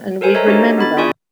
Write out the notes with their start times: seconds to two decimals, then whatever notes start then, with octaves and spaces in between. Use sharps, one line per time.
0.21 A4 A#4 C5 G#5
0.34 A4 C#5 D#5 E5 G#5 A#5
0.47 D4 D#4 F#4 G4 A4 D#5
0.78 B3 D4 B5 A6
0.97 F4 G#4 D5 G#5 C#6